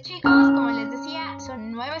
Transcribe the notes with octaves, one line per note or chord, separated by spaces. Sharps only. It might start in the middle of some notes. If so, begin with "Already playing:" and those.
C#4 A#5 F6